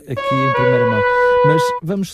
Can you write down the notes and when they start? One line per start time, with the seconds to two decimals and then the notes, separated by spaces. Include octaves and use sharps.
0.17 C#5
0.54 B4
0.90 B4